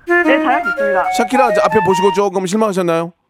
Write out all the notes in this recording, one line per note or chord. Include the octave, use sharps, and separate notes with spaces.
F4
D#4
F5
F6
C#5
F#5
G#5
D#5
A5
A#5